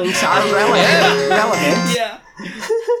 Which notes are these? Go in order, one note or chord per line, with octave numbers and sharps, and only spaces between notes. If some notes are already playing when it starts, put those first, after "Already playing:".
C#4 F4
C#3
G#3
F3
C#3 G4
C#3 G#4
C#4
G3
F3 F5
F3 G5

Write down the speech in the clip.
Twinks are relevant. relevant. Yeah.